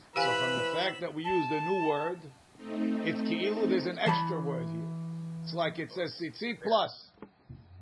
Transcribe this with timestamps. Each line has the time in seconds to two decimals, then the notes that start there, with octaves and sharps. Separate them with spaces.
0.16 E3 G4 B4 C5 F5 G#5 B5 E6
1.25 A5
2.56 A3 C4 D#4
4.06 E3 A5 B5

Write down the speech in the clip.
So from the fact that we use the new word, it's ki'ilu, there's an extra word here. It's like it says tzitzit plus.